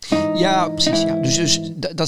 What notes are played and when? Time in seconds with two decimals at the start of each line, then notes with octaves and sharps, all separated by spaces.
0.12 G#2 E3 D#4
0.87 D#4
0.92 G#2 E3 E4